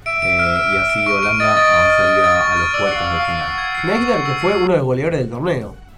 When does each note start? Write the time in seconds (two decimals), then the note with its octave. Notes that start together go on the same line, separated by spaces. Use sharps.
0.06 E5 D7
0.22 D7
0.39 F6
0.56 F6
0.73 F6
0.89 D7
1.06 C#6
1.23 D7
1.40 D#5 A6
1.57 A6
1.74 A6
1.90 F6
2.07 D7
2.24 A6
2.41 C#6
2.57 F6
2.74 D5 E6
2.86 F#5
2.91 C7
2.96 F5
3.07 E6
3.19 F5
3.25 C7
3.41 F#5 C#6
3.58 G#6
3.75 C7
3.91 C#6
4.09 C#6
4.25 E6
4.42 C7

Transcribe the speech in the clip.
eh, y así Holanda avanzaría a los cuartos de final. Schneider, que fue uno de los goleadores del torneo.